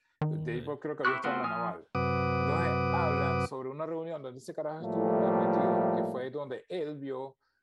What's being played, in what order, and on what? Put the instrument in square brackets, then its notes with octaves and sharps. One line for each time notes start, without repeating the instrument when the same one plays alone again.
[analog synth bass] D#3
[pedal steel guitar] C4 E4 G4 C#6 F#6
A3 B3 C4 F4 F#4
F3 G#5 D#6 F6
[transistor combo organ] F#2 C3 B4 F#5 D6 D#6
[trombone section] A2 F3 G3 A3 A#3